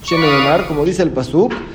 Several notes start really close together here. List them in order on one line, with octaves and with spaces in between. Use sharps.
C#6 D5 B4 F5 D#6